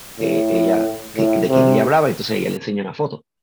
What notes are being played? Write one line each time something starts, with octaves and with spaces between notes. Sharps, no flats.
A2
A2
C3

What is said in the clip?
eh, ella, que, de quién ella hablaba, entonces ella le enseña una foto.